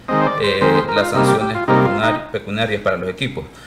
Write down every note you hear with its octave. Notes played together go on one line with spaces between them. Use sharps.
D#3 G#3 C4 D#5
C5
D5
C5
D#3 G#3 C4 C5
C5
A#4
D#4
F4
C3 G3 A#3 D#4
G4
G4
F4
C3 G3 A#3 D#4
F4
D#4